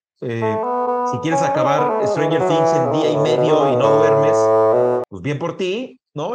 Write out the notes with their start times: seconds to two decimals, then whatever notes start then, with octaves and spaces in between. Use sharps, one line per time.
0.42 A3
0.64 B3
0.87 B3
1.32 C#4
1.55 D#4
1.66 C#4
1.78 B3
1.90 A3
2.01 G#3
2.15 E3
2.31 E3
2.40 F#3
2.51 E3
2.86 C#3
2.91 D#3
3.04 B2
3.14 A2
3.27 B2
3.37 B2
3.48 D#3
3.60 C#3
3.72 B2
3.83 A2
4.73 B2